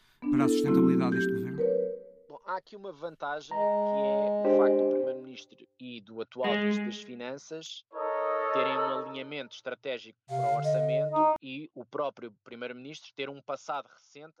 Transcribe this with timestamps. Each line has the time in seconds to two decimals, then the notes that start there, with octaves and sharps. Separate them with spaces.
0.22 B3 D4
0.38 E4 A4
0.65 F#3 A3 A#3 C4 E4 F#4
1.11 G4 G6
1.58 A#4 B4 C#5
3.51 G#3 A#5
4.44 D4 G4 C5
6.44 G#3
7.93 D#4 A4 A#4 C#5 D#5
10.30 C3 F5
10.47 D3
10.64 D#5
11.10 D#4